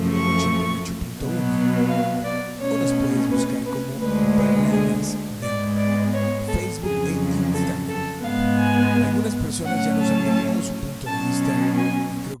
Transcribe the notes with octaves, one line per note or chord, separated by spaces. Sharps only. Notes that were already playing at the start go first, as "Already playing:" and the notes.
Already playing: F#2 F3 A3
C#6
B2 F#3 B3
F5
D5
B2 A3 C#4 C#5
B4
B4
D2 D3 G#3 B4
B4
G#4
G#2 G#3 B3 D5
D5
C#5
A4
F2 C#3 F#3 G#4
A4
A4
G#2 G#3 B3 F5
G#5
A2 F#3 A3 C#4 F#5
A5
B2 F#3 C#4 A5
A5
G#5